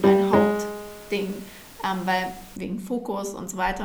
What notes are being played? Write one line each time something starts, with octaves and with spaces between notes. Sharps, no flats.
G3
G#3